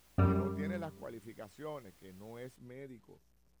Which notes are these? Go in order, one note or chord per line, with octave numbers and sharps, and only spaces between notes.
F#2 G3